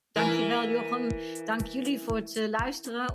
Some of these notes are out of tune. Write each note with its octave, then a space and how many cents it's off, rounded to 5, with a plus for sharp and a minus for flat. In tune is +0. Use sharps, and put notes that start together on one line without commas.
E3 +0 A#4 +0